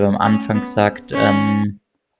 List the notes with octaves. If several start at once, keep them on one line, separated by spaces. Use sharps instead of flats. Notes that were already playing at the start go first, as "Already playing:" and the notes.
C#4
B3
C#4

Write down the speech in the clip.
habe am Anfang gesagt, ähm,